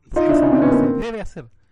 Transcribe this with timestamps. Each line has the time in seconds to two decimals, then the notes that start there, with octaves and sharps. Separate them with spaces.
0.16 D#4 F4
0.29 D4 E4
0.42 C#4 D#4
0.52 C4 D4
0.62 B3 C#4
0.71 A#3 C4